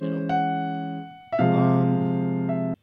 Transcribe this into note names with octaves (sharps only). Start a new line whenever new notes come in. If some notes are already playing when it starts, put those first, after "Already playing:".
Already playing: E3 G#3 C#4 C5
F#5
E5
C3 F3 G#3 F5
E5